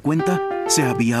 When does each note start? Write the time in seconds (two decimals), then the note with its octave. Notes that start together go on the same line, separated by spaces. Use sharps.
0.19 G4
0.36 G4
0.51 F4
0.66 A4
0.82 G4